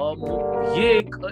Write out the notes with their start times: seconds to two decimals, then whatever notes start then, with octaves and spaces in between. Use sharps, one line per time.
0.20 D3 G3 A#3
0.56 A#4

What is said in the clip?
ये एक